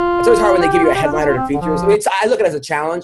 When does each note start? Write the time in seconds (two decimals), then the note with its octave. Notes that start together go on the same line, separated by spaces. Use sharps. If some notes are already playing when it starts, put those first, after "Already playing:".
Already playing: F4
0.57 F4
0.61 G4
0.72 G4
0.83 F4
0.95 G4
1.03 D4
1.12 F4
1.20 D4
1.28 F4
1.36 C4
1.54 D3
1.61 F3